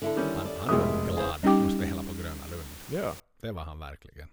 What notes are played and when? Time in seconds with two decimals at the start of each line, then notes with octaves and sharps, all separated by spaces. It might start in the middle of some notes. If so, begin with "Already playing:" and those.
0.02 D3 E4 A4
0.16 D#3 G3 C#4
0.45 D5
0.69 F1 C2 B2 G#3 E4 A#4 D#6
1.17 C#3 E3 G#4 C5
1.43 G3 C#4 D#4 G4 G5 D6